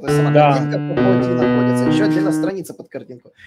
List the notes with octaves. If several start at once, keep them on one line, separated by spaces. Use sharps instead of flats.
D3
B2
B2
B2
D#3